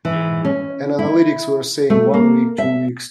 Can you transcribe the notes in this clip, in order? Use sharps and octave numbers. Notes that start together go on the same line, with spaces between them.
E3
C#4
E4
A3
A#3
E5